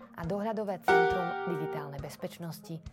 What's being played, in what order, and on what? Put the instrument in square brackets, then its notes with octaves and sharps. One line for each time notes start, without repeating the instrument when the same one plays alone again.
[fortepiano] G4 A#4 F#5